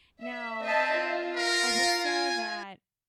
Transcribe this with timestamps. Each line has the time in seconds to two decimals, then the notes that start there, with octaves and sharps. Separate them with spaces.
0.22 E5
0.63 C4 D#5 E5 A5
0.96 F4
1.37 A#4
2.05 G#5